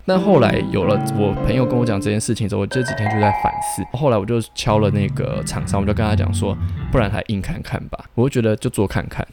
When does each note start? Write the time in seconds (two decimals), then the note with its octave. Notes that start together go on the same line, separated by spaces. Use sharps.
0.12 E3 G3
0.81 A2 C#3
1.37 D3 C5
2.71 C#5
2.88 E5
3.06 F#5
3.23 G#5
4.70 C#2 A#2
5.30 D#3 G3
5.59 G1 E2 F#3
6.05 F#2 A#3
6.50 E2
6.76 B1 A2 D3